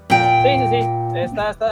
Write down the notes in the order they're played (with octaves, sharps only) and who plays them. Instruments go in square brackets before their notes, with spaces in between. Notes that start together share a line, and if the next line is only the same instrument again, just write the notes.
[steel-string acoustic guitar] A#2 G5